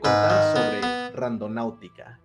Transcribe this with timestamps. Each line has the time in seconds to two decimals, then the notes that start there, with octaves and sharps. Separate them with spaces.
0.05 G#2 B4
0.30 D#3
0.56 B3
0.83 B3